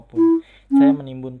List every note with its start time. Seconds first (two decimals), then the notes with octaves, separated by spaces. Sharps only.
0.17 E4
0.72 C#4